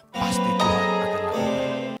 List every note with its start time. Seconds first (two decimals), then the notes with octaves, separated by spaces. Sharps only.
0.14 F#3 A#3 C4 B4
0.60 G#4 A4 D#5 A#5
1.32 G2 C3 A3 C5 D5